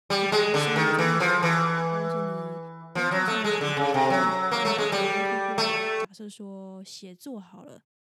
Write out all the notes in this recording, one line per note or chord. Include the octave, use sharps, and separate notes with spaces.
G3
G#3
D3
D#3
E3
F3
E3
F3
F#3
A3
G#3
D3
C#3
C3
F#3
A#3
A3
G#3
G3
A3